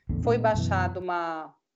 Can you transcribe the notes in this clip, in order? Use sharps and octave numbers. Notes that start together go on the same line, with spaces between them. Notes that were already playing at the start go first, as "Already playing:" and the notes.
A#1 E2 A2 D3
A#2 A3 B3 D4
F#2 B2 E3